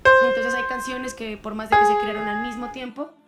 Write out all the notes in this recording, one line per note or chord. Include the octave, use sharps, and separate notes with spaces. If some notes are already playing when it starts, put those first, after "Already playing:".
C5
G#4